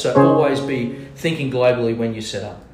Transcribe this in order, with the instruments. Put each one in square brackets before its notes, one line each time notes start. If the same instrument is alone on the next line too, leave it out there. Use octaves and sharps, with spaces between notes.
[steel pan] C#3 C#4 G#4 C5 C#5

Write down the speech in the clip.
So always be thinking globally when you set up.